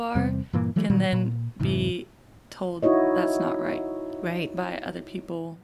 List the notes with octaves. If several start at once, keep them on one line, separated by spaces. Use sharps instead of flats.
E2 C3 G3 C4
G2 A#2 E3 A#3
E3 F#3 G#3 A3
A#2 D#3 F#3 G3
A#2
F1 G#2 C3 E3
D#4 E4 F#4 C#5 D#5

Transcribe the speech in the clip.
are can then be told that's not right Right. by other people,